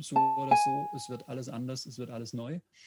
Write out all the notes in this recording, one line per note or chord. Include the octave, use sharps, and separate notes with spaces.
A5
G#5